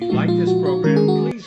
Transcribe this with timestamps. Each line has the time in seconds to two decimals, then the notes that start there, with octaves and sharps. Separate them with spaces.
0.02 F4
0.10 A#2 F3 G#3 D#4 F#4
0.28 F4
0.47 F#4
0.66 F#4
0.84 D#3 G#3 C#4 A#4
0.96 G#4
1.08 F#4